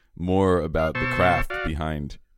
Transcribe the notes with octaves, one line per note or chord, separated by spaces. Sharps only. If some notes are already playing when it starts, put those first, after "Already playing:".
F5
B2 C5 A5 C#6 E6
F#4 D5 F5